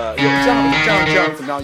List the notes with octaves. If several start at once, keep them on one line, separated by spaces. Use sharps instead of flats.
C#3
D#3
D#3
D#3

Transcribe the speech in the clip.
有这样这样这样怎么样？